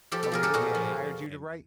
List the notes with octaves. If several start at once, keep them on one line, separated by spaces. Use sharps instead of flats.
F3 G4 A4
G4 A4
F3 G#4 A#4
G4 A4
A#2 F#4 G#4
F3